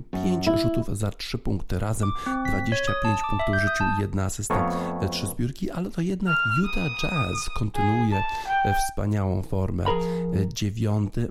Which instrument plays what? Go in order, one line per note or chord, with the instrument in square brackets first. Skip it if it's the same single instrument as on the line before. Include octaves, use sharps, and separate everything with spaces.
[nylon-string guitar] F#2
E4
[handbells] D6
C4
B6
C#5
D#6
A5
D6
E5
G6
D#6
A5
[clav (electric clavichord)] F2 A3 B3 C#5 F5 A#5
[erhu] F6
D#6
G#4
A5
G5
[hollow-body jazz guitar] F3 G#4 A#4 B5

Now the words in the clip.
5 rzutów za 3 punkty, razem 25 punktów rzucił, 1 asysta, 3 zbiórki, ale to jednak Utah Jazz kontynuuje wspaniałą formę. Dziewiąty